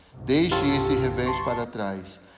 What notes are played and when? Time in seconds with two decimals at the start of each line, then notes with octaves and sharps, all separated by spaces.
0.13 G1 C2
0.52 F4 G4 A4 C#5
1.26 A5 C6 C#6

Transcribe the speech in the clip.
Deixe esse revés para trás.